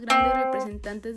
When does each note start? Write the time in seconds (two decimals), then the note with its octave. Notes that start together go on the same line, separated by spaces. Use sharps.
0.10 C4